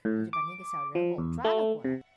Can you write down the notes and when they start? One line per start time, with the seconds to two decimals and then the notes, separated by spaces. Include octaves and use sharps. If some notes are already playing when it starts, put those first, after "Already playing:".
0.05 A2
0.33 D6
0.95 F3
1.18 E2
1.45 A3
1.84 C3